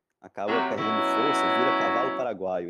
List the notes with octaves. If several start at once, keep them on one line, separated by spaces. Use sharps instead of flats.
C3 F#3
B2 F#3 C#4 E4 F#4 C#5